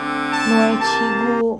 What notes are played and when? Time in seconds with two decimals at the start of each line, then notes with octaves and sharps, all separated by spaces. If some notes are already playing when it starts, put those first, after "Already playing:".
Already playing: D3 A3 C4
0.32 A5
0.79 C3 E3 A#3 A5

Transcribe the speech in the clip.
No artigo